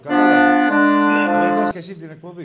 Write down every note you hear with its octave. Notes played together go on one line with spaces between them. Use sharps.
F3 B3 D4
D3 G#3 D4
F3 G#3 D4 A4